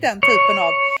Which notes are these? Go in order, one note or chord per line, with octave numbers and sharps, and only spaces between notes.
C#5